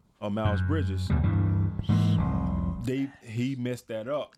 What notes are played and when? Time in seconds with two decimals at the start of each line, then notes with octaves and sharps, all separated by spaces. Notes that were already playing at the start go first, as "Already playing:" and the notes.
0.45 F#2
1.10 D2 B2 G3
1.24 D2 G2 E3
1.89 G#2 E3 A#3
2.17 F1 C2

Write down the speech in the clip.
uh Miles Bridges. They he messed that up.